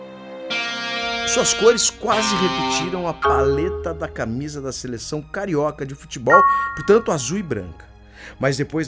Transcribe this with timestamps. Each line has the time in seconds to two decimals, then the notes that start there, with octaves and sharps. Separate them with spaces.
0.51 A#3
2.12 C3
3.22 D#2 G#4 G#5 C#6 D#6 F6
6.30 C#6 F6 A#6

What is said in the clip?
Suas cores quase repetiram a paleta da camisa da seleção carioca de futebol, portanto azul e branca. Mas depois